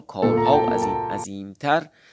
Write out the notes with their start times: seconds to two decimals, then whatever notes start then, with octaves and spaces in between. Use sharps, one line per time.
0.22 A#2 A4
0.38 A#5
0.45 A5
0.53 G5
0.68 A#3
0.82 A5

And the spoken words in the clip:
کارها از این عظیمتر